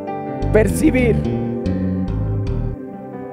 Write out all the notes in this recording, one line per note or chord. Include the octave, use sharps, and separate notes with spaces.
G1
E2
F#1
D2
A#2
F#2
G#1
D#1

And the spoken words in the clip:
percibir.